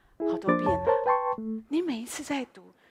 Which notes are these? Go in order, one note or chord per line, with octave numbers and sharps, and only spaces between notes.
E4 G#4
F3 A#3 D4 C5 D6 A6
C2 F2 C#5 A5
A#4 C5 C#5 A5
B4 G5 A5 C6 C#6
A3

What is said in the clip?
好多遍了。你每一次在读，